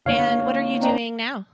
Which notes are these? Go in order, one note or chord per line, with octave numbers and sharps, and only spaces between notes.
D3 A#3 C#5 F5
C4 D4 D#4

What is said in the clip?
And what are you doing now?